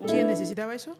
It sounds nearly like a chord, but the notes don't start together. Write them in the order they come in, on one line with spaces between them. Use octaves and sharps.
A4 E4 D4 B4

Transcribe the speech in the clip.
¿Quién Ujú. necesitaba eso?